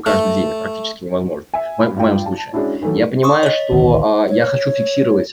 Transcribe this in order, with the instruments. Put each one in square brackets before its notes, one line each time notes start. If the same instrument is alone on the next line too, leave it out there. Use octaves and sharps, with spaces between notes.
[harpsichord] A3
[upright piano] E5 G#5
B5
G2 F4 G5
A5
G#3 C#4 D4 E4 F#4
D#3 E3 F#3 A3
[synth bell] C6 C#6 D#6
C#5 D#5
[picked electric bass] A1 D2 D#3
[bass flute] C#5